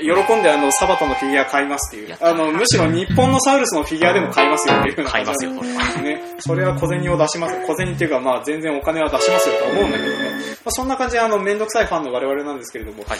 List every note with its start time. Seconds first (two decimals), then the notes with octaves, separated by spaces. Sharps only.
0.15 G5 G#5 C6
2.71 B2 F3
3.10 E1 G#2 E3 F3
4.02 B1
4.38 F4 A4
4.68 C2 A2 C#3 G#4 F5
5.40 C4
5.61 B3
5.89 F4
6.46 C#3
6.82 D3
7.47 F#4
7.78 C#2
9.15 F#4 A4 C#5 E5
9.67 D2 C#4 A6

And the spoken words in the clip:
喜んで、あの、サバトのフィギュア買いますっていうあの、むしろ日本のサウルスのフィギュアでも買いますよっていうふうな感じ買いますよ、それは。ね、それは小銭を出します、小銭っていうか、まあ、全然お金は出しますよとは思うんだけどね、まあ、そんな感じで、あの、めんどくさいファンの我々なんですけれども、はい。